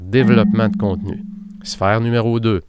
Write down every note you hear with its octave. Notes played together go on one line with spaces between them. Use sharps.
F#3 G#3